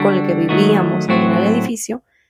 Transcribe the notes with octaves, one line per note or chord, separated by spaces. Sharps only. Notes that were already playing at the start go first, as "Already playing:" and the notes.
Already playing: D3 G3 D4 F#4
D#3 F#3 A3 D#4 F#4
A2 F#3 A3 C4 F#4